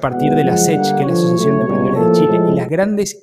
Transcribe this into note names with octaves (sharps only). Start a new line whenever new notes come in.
E2 B2 G#3 F#5
F#2 C#3 F3 G#3
G2 D3 G3 A#3 F#5
G2 D3 F3 C#5
A2 F#3 A3
C#2 B2 G3
A2 F3 A#3 A4
A2 F3 G#3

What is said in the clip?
partir de la SECH, que es la Asociación de Emprendedores de Chile, y las grandes